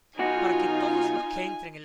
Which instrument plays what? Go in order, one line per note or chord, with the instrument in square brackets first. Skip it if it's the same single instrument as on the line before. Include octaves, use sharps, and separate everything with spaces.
[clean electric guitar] B1 B2 F#4 [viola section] D#4 F4 [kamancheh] G#5